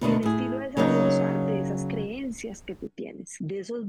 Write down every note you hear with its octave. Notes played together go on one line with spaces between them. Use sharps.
D2 B2 D#3 D4
A2 G#4
C#3 F#3 A#3 D4 D#4